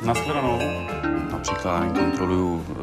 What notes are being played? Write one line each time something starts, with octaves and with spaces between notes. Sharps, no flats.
A4 G#5 D6 E7 F7
D5 D#5 G#5 D#7 E7
D4 E4
B4 D5 A5 C6 C#6
G#3 C4
C#4 D4 G4 D5 A#5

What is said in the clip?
Naschledanou. Například kontroluju